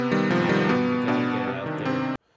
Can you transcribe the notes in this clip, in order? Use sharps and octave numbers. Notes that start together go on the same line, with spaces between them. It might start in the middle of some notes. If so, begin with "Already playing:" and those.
Already playing: C3 B3
D#3 G3
C3 F3
D#3 G3
B2 B3
B2 D4
C3
D#3
C3 C4